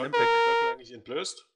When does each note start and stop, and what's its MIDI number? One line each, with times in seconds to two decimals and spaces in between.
0.13 0.70 70